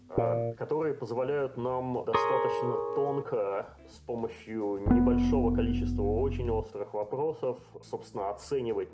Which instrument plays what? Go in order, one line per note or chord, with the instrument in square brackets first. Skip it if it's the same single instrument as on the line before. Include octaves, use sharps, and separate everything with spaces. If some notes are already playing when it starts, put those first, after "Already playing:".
[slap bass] A#2
[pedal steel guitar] G#4 A#4 C#5 C6 D#6
[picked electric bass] F1 B3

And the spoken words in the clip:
Э, которые позволяют нам достаточно тонко с помощью небольшого количества очень острых вопросов, собственно, оценивать,